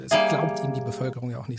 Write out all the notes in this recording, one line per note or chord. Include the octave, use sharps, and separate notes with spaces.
G3 A#3 G#4 E5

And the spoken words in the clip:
es glaubt ihm die Bevölkerung ja auch nicht.